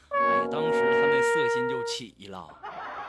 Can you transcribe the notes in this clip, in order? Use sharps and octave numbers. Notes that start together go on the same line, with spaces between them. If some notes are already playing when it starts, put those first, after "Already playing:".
B2 A#3 C#4 C#5
A#4